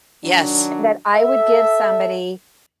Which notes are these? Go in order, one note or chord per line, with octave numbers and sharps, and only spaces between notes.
D#3 F#3 D4
A4 E5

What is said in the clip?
Yes. And that I would give somebody